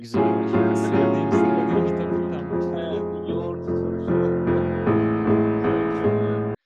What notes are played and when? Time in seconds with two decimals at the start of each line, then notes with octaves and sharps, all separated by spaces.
0.14 A2 F#3 C#4 F4 G#4
0.53 A2 F#3 C#4 F4 G#4
0.92 A2 F#3 C#4 F4 G#4
1.32 A2 F#3 C#4 F4 G#4
1.71 F2 F3 G#3
2.10 F2 F3 G#3
2.50 F2 F3 G#3
2.90 F2 F3 G#3
3.28 F1 F2 F3 A3
3.67 F1 F2 F3 A3
4.07 F1 F2 F3 A3
4.46 F1 F2 F3 A3
4.86 A1 A2 G#3
5.25 A1 A2 G#3
5.64 A1 A2 G#3
6.04 A1 A2 G#3